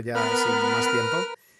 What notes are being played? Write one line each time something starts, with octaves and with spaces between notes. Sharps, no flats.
B3 A#4 B4 F6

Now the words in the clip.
ya sin más tiempo,